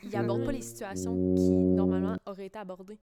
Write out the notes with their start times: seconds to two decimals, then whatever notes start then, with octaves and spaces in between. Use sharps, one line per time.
0.14 A#2
0.92 F#2